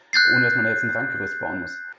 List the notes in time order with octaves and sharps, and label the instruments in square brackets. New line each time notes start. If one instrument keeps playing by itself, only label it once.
[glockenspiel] F#6 G6 A6 C7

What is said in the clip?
ohne dass man da jetzt ein Rankgerüst bauen muss.